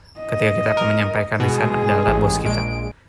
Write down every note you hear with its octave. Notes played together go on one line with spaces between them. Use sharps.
D#5
A#4
B2 G#3 G#4
A1
A#1 G#3 D7